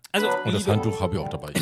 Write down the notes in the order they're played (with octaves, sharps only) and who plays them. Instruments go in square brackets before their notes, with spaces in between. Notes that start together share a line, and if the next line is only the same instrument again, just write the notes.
[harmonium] D3 F#3 B3 D4 [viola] B4
[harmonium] D2 D3 G3 B3 [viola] A4
[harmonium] D2 D3 G3